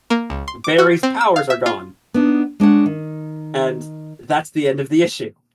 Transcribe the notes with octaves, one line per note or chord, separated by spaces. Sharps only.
A#3
C#2
C6
D6
F#4
C4
E6
F5
E5
F4
B3 D4 D#4
G#3 D4 C#5 F#5
D#3